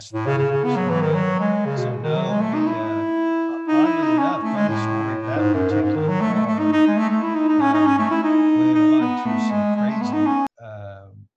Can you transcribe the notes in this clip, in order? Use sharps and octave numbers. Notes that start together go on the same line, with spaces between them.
A2
C#3
C#3
C#3
B3
F#3
E3
D#3
F#3
G#3
C#3
B2
D#3
F#3
G#3
A3
D#4
E4
D#4
E4
D#4
C#4
A3
G#3
A2
A2
G#2
F#2
G#2
G#2
D#3
F#3
A3
A3
A3
D#4
D#4
G#3
A3
A3
E4
D#4
D#4
C#4
D#4
C#4
A3
E4
D#4
D#4
B3
A3
G#3
G#3
A3
B3
D#4
C#4